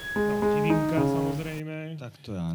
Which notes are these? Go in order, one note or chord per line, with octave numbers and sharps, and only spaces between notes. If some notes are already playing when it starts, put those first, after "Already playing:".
Already playing: G#6
G#3
G#3
D#4
C#3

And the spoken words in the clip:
no, Divinka samozrejme, Tak to je áno.